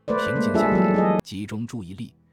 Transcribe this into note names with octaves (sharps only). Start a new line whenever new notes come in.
A3 B4 C5 D5
G#3 A#3
G3 D4 F4 G#4 A4 E5
E3 F#3 A4
D#4 G#4 D#5